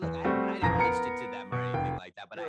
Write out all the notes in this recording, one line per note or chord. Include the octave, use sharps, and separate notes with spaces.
E2
G3 A3 C4 F#4
E1 A1 F2 A#5 A#6
B3 A#4 A#5 C#7
B2
F1 G5